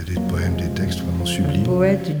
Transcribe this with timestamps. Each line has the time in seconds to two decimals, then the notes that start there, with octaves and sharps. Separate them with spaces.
0.16 F2 F#3 A#3
0.34 C3 F3 G#3
0.51 F2 F3 G#3
0.68 C3
0.86 F2
1.03 C3
1.19 F2 F3
1.37 C#3
1.55 F2
1.72 C#3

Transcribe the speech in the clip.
a des poèmes, des textes vraiment Un sublimes. poète